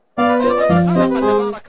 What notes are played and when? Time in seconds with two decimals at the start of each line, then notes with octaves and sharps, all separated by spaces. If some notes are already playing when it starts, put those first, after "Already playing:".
0.18 B3 D5 F5
0.29 B4
0.39 F4 B4 C5
0.49 D5
0.60 D#5
0.69 F3 D5 F5
0.95 C4 G4 C5 D#5
1.10 B4
1.21 G#3 G#4 C5